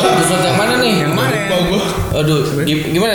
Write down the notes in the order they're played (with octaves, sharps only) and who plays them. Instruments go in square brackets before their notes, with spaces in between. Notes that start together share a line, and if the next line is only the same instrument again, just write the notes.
[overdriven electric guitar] E3 G4 [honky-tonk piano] F#4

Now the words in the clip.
episode yang mana nih? Yang mana? Lupa gue. Aduh, gi- gimana